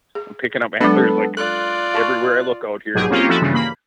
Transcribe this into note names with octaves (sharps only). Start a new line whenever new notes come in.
G#4
F#3 G#3 B3 D4 A4
F4 A4 D5 F#6
F5 A5 C#6
A#1 G#2 B2 F#3 G4 G#4
A#3 C4 C#4 F4 G4
F3 E4 F#4 A4 D#5
G2 C#3 E3
A#3 B5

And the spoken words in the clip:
I'm picking up antlers like everywhere I look out here, and